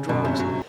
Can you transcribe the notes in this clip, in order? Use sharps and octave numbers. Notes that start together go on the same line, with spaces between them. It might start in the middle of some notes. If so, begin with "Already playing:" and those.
Already playing: C#3
F#2 B2
G1 C3
F#3